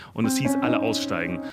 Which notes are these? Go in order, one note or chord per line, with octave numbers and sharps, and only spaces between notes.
C4
C#4
D#4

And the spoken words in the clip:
und es hieß alle aussteigen.